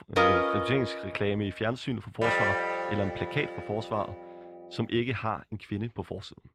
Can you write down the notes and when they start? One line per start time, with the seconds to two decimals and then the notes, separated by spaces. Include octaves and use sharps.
0.16 C#4 F4 A#4 B4 D#5
2.21 F2 G3